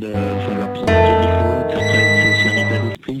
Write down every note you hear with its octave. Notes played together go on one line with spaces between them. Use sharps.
G2 B3
F2 D#3 A3
G#2 B6
G3